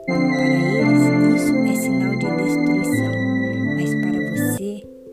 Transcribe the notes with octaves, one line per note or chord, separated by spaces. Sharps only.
D3 F3 C4 C7
B6
B6
C3 F3 A3 D4 C7
C3 F3 A3 C4
E3 B3 D4
A2 G3 C4 B6
D3 A3 D4
A2 E3 B3 D4 A6